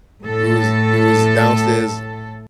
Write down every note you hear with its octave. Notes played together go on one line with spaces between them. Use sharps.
A2 A4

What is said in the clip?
We was we was downstairs